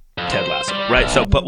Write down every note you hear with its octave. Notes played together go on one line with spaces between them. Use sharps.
F2
C5
G3 D5
B1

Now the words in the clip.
Ted Lasso, right? So, but Mhm.